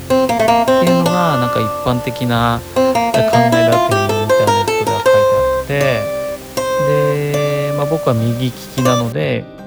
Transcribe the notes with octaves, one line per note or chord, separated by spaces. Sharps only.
C4
A#3
A3
A#3
C4
C4
D4
C4
A#3
A3
A#3
E4
F4
G4
A4
C5
A#4
A4
A#4
C5
D5
C5
D5
C5
D5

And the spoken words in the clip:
ていうのがなんか一般的な考えだっていうふうにインターネットでは書いてあってで、まあ、僕は右利きなので、